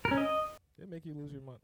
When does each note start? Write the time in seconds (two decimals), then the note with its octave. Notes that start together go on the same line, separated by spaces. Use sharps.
0.05 A#4
0.11 C#4
0.17 D#5